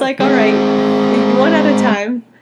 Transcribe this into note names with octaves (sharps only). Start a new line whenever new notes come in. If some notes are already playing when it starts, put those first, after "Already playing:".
G#3 C4